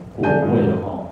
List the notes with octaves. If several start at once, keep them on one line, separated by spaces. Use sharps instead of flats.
D3 D4 G#5 A5 G6 D#7
G#2 D#3 F#3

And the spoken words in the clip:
果位了哈。